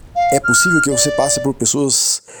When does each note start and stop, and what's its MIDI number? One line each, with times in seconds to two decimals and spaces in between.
0.16 0.37 77
0.44 0.84 89
0.90 1.44 74